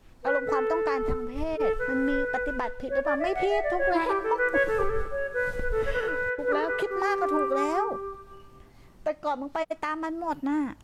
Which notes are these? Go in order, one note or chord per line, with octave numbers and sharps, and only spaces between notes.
B4
A4
A4
B4
C#5
D5
E5
F#5
E5
D5
C#5
E4
G4
A4
B4
C#5
A4
G4
A4
C#5
B4
B4
A4
C#5
B4
A4
B4
B4
G4
A4
B4
G4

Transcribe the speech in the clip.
อารมณ์ความต้องการทางเพศ มันมีปฏิบัติผิดหรือเปล่าไม่ผิดถูกแล้วถูกแล้วคิดมากก็ถูกแล้วแต่ก่อนมึงไปตามมันหมดน่ะ